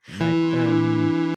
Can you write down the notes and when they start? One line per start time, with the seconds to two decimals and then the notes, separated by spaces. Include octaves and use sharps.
0.21 E3 E4
0.43 C4
0.66 D4